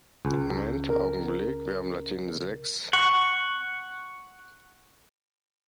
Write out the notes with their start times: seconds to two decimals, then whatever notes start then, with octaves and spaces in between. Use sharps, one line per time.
0.25 C#2
0.90 A#4
2.93 F#5 C#6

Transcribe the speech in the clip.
Moment, Augenblick, wir haben Latin 6.